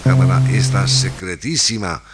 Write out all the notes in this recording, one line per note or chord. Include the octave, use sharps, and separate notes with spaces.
C3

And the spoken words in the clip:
Cámara esta secretísima